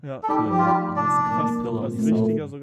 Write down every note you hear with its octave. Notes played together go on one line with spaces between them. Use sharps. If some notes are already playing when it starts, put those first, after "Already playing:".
A4
G3 D#4 G4
F3
G4
F4
F3 G3 G4
A3
C3 D4 D5
A#3
A#3
G3
A#2
C4
A3
A#2